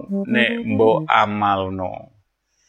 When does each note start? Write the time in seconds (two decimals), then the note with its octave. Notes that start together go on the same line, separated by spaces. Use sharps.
0.09 G3
0.29 A3
0.48 A#3
0.68 C4
0.81 C4
0.90 F3
0.94 D#3